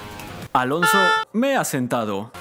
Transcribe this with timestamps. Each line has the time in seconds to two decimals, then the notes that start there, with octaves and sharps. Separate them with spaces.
0.83 A4 F6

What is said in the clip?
Alonso me ha sentado.